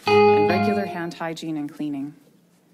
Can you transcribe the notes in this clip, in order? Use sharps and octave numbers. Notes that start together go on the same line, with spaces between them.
G#2 G#4
G#3
G#2 F4